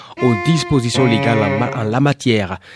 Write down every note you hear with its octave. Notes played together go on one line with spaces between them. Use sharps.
F4
C#3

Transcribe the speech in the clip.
aux dispositions légales en, la matière.